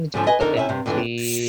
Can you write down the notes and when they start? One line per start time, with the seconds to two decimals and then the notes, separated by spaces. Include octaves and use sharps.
0.14 G#2 D3 F3 C#4
0.26 B4 D#5 G#5
0.40 F2 D3 D#4 A#4
0.57 C3 C#4 E4 E5
0.69 G2 C3
0.86 F2 A2 D3 E3